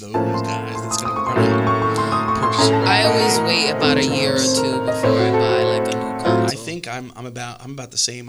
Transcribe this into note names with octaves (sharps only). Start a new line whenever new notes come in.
A2 F3 A#3 C#4 A5
C6
C6
D#6
D#6
C#6
C6
A2 F#3 A#3 C#4
C#6
C#6
C#6
C6
D#6
C#6
C6
A2 A3 C#4 A#5
A5
F#5
D#5
A#4
A#4
A#4
C5
F2 C3 D#3 A3 C4 A4
C5
A#4
C5
C#5
C5
A#4
A#4
D#5
A2 A3 C4 C#5
F#4
A4
F#4
A2 F#3 C4 F4